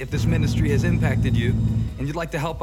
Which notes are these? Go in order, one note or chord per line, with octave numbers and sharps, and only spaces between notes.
A1 D2 A#2